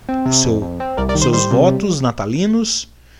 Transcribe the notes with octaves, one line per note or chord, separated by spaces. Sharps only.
C4
C3
F2
F2
C4
C2 A#4 D5
A#4 D5
D#3
C5
G3 C5
C3
G3